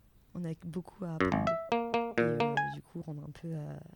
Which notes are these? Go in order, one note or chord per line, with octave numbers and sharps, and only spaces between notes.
F#2
G#1
E5
A#3
A#3
A#2
A#3
G#5